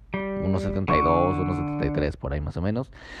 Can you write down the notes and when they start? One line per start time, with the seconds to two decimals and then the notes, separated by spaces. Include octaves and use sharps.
0.14 G3
0.88 D3 C#6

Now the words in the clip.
1.72, 1.73 por ahí más o menos.